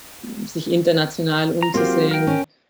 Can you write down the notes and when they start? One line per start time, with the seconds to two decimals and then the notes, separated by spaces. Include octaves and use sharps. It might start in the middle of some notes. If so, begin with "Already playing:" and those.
1.63 A#5
1.74 F#3 A#3 C4 F4 G4
2.11 A#4 G5
2.27 C#4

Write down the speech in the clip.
sich international umzusehen,